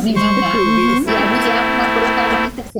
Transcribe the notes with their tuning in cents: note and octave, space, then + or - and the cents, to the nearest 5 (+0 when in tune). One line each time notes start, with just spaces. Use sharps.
C5 +0 C#6 +0
A3 +25 C4 -30 E4 +0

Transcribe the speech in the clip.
mi mamá. Rubí, y había una protagonista que se